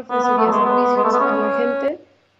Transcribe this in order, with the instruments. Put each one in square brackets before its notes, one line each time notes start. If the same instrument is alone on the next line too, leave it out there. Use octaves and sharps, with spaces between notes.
[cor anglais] B3
B3
A3
F#3
G#3
B3
G#3
A3
B3
C#4